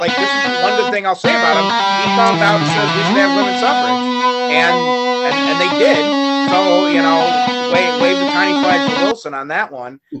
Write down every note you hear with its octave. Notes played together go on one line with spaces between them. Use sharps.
B3
C#4
B3
A#3
G3
A#3
G3
G3
E3
D3
E3
D3
E3
C#4
B3
C#4
D4
C#4
D4
C#4
C#4
D4
C#4
B3
B3
B3
C#4
D4
C#4
D4
C#4
B3
C#4